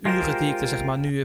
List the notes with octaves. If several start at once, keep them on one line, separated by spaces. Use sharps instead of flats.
G#3 F4 G4 A#4 C5